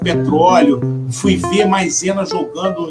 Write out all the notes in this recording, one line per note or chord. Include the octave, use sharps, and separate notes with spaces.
A#1
C3
B1
B3
B4
C3
F2
F4
F#5
C7
A4
D#5